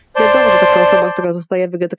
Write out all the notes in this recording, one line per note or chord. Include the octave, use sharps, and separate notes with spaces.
C5 D5 A5 C6